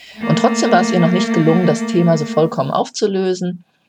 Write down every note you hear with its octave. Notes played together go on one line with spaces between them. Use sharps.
A3 A#3